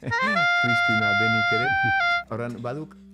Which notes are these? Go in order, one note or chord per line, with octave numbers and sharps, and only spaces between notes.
A#4
C5
D5
F5
F5
F5
G5
F5